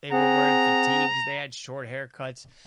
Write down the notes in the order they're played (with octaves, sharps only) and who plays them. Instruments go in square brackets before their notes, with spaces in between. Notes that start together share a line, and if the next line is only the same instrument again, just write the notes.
[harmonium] C4 G#4 F#5 [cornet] A#5